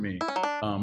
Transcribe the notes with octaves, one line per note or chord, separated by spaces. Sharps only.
E4
C#4
F#3
D4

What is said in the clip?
me? Um,